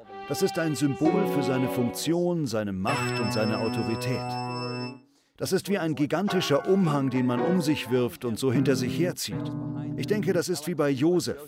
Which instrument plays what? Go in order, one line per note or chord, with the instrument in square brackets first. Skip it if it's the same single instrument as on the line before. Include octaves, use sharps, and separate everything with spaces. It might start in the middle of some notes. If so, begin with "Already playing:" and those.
[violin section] G4
[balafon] F3 D4 A4 [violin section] B3 C#4 [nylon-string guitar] F#4
[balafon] D5 F#5
[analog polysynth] B2 E7
[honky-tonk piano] G4 F5 C#6 F6 F#6
G3 A3
C3 C#4 A5 A#6
B2 D#3 A#3 B3 F#4 B4
C4 B4 A5
[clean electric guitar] C3 E3 G3 G#3 B3 C4
D#2 B2 D3